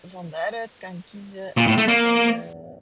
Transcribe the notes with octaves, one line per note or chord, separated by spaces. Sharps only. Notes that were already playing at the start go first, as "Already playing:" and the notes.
A#2
A2
A3
A#3